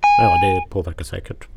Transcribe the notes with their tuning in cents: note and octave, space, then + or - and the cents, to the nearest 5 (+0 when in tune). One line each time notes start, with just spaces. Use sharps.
G#5 -20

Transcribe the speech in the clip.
det påverkar säkert.